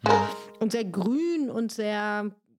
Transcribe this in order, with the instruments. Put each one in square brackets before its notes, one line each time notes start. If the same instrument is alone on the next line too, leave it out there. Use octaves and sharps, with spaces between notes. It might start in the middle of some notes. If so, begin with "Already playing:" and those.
[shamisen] G#3 A#4